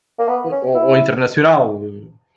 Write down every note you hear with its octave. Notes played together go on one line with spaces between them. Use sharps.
A#3
B3
C#4
E4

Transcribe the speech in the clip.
Ou, ou, internacional?